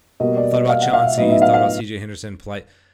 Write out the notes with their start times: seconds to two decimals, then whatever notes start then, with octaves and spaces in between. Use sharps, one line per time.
0.20 B2 G3 A#3 D#5
0.37 D5
0.52 D#5
0.69 F5
0.81 F#5
0.93 F5
1.05 E5
1.17 A2 F#3 B3 D#4 D#5
1.30 E5
1.42 F5
1.54 F5